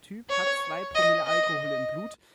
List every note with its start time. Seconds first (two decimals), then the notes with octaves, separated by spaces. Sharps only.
0.30 C#5
0.95 D#5
1.27 D#5